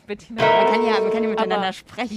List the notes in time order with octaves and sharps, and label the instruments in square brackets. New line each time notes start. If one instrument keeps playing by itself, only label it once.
[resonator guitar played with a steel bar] B2 A3 A#4 E5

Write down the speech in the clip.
Bettina Jahres. Man kann ja, man kann ja miteinander aber, sprechen.